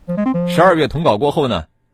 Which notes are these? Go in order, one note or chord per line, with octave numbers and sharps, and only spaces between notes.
F3
G#3
C4
F3